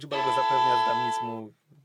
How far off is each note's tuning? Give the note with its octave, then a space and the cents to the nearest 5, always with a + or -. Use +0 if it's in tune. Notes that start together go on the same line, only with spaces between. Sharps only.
E4 +25 A4 +0